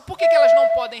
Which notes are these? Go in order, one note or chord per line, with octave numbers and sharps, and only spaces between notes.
E5